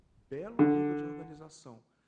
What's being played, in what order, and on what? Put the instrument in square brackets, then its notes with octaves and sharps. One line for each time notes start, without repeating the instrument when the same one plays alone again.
[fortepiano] D3